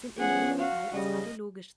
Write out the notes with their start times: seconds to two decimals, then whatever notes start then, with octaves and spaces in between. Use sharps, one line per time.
0.18 F3 B3 C#4 G#4 F#5
0.59 F#4 F5
0.94 C#3 G3 D#5